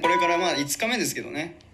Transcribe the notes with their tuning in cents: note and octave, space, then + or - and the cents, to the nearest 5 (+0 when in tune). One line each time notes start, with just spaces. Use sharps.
B4 +0 B5 +0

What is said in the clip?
これからまあ5日目ですけどね。